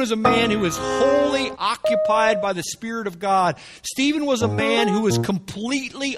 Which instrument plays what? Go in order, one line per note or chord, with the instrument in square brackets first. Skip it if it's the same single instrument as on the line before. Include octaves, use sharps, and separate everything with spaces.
[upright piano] C2 F#2 D#6 [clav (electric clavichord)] B3
[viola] C4 G#4
[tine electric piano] D#5
[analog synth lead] G#2
C#4
G#4
A#2